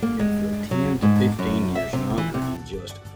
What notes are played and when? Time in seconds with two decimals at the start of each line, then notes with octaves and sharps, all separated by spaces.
0.02 A#3
0.19 G#3
0.71 F#3
1.02 G#2
1.39 F#2
1.75 E5
1.93 C3
2.18 E3
2.34 C3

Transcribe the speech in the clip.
and feel 10 to 15 years younger in just